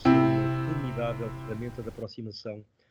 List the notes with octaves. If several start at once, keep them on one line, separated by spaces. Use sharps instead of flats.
C3 C4 E4